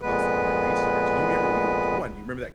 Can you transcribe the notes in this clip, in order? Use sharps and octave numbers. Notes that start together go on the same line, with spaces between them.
F2 A#2 G#3 B3 B4